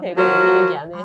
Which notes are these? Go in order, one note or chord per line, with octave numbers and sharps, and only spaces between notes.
F3 F#3 F#4 A#4